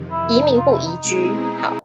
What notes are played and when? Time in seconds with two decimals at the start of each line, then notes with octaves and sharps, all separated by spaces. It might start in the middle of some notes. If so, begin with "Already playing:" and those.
Already playing: F2 C3 D#3
0.10 E4
0.42 D#4
0.57 F4
0.72 E4
0.86 D#4
1.02 B2 G#3 C4 E4 G#4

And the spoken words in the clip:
移民不移居，好。